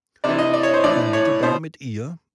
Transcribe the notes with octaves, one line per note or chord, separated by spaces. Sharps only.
C3 E3 D5
D#5
D5
C#5
C5
A2 E3 D5
C#5
B2 C5